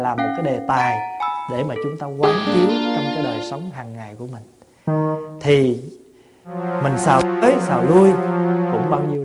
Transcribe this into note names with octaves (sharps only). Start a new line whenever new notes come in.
C#4 F5 G5
F#5 A#5 A6 D7
G#5 B5 E6
A4
G#2 G4 G#4
A#3 D4
F4
D#3
F3 F#3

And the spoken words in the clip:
làm một cái đề tài để mà chúng ta quán chiếu trong cái đời sống hàng ngày của mình. Thì mình xào tới xào lui cũng bao nhiêu